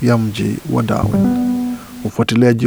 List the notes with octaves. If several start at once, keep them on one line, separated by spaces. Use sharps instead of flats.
G#2
G3
B3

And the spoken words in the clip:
ya mji wa Darwin. Ufuatiliaji